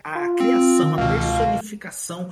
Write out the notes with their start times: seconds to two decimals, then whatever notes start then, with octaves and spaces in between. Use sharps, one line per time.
0.15 F4
0.40 C4
0.83 D#3
0.98 C#2 B2 F5